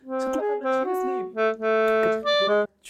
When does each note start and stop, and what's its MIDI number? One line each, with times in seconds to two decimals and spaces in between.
0.04 0.37 60
0.40 0.56 68
0.62 0.83 60
0.85 1.27 66
1.36 1.49 57
1.58 2.18 57
2.24 2.48 74
2.48 2.61 56